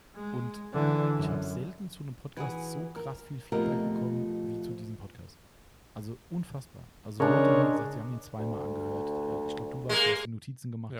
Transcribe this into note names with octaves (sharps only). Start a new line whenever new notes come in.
G#3
D3 E3
F#2
E3 F#4 G#4
A#4
F2 B2 F3 A3 G4 A#4
C#3 G#3 D4 A#4 C#5
D2
G#3 A#3